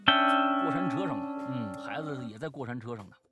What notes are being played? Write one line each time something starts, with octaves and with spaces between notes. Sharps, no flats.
C#4 D4 E5 G5